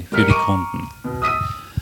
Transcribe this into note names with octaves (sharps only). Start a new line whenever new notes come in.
G3 A#4 F6 B6 C#7
A#5 C#6 D6 D7 D#7
B2
D#6 E6 B6 D#7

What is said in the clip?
für die Kunden.